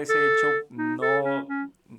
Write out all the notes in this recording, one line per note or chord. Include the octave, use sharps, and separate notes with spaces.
A4
D#4
A4
C#4
C#4